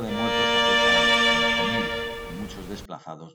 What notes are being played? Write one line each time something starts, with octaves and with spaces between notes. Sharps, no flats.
A#3 D5